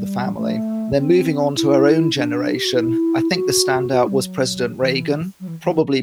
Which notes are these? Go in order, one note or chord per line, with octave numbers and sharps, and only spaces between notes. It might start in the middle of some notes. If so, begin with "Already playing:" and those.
Already playing: G3
A3
C4
E4
D4
G4
F#4
E4
F#4
F#4
G3
F#3
E3
F#3
E3
E3